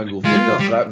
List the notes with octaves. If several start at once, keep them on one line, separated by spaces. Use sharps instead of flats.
G#3 F4
G3